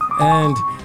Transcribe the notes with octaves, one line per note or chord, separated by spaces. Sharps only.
D#6
D6
G#5
C#6
C#6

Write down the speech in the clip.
and